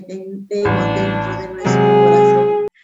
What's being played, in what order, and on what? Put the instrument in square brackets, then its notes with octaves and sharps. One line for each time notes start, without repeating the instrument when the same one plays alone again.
[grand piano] A1 [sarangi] D4
[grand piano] C3 F#3 G#3 [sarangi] G#4